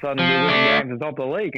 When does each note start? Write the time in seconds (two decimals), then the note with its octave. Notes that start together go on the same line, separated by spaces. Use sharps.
0.19 F3
0.48 A3 D4